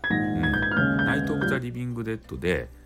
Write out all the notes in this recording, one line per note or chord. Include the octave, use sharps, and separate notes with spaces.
G#6
A#1 G#2 D#3 G#3 A#6
G#6
G6
G#6
F6
D#2 C#3 G#3 C#4 G6
G6
G#6
A#2 G3 G6